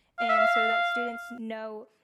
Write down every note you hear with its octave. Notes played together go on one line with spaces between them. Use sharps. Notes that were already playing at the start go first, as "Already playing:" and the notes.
F5
E5
F5